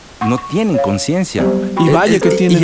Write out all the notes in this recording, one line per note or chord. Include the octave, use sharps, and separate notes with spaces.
F#5 C6 C#6
C#6
C#5 F5
F#3 G3 B3 C4 G4 C5
F#4 G5 B5 C#6
C4 G#4 A4 C5